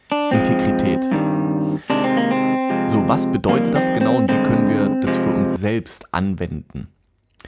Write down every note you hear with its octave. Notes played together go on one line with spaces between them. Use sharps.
D4
G#2 F3 G#3 C4
G2 D#3 G3
C3 D#3 G#3 D4
C4
A#3
C4
C3 F3 G#3
F2 D#3 G3 A#3
C4
C4
G2 D3 G#3 C4
C3 F3 G#3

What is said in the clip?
Integrität. So, was bedeutet das genau und wie können wir das für uns selbst anwenden?